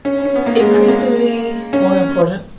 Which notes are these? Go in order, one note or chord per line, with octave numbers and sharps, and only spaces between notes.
C#4
C#4
B3
A#3
G#3
G#3
A#3
C#4